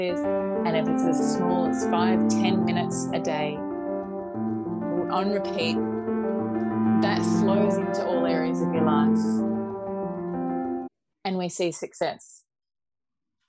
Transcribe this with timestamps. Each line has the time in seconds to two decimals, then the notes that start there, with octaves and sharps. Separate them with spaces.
0.09 D4
0.24 G3
0.40 G3
0.55 A3
0.72 C4
0.87 C4
1.02 D3
1.19 A3
1.35 C4
1.50 F4
1.65 F4
1.81 A3
1.97 A2
2.13 D4
2.29 A2
2.45 C3
2.61 F3
2.76 C3
2.92 C4
3.08 G3
3.23 G3
3.39 G3
3.55 D4
3.71 F4
3.86 G3
4.02 G3
4.19 F4
4.34 A2
4.49 A2
4.65 F3
4.81 D4
4.97 F4
5.13 G3
5.28 G3
5.44 F4
5.60 A2
5.76 A3
5.92 F4
6.07 A3
6.23 G3
6.39 A2
6.55 F4
6.71 A2
6.86 A2
7.03 F3
7.18 A2
7.34 F3
7.49 G3
7.65 G3
7.81 F4
7.96 G3
8.12 C4
8.28 F3
8.44 C4
8.60 F3
8.75 A2
8.92 A3
9.07 A3
9.24 A2
9.38 G3
9.55 G3
9.70 G3
9.86 G3
10.03 F3
10.18 F4
10.34 C4
10.49 F4
10.65 F4